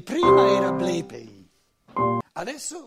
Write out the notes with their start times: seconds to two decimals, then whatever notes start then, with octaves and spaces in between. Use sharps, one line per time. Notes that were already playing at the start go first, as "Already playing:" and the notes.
0.23 C2 C3 G3 C6
1.96 A#2 G3 C6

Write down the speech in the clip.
prima era Blepei, adesso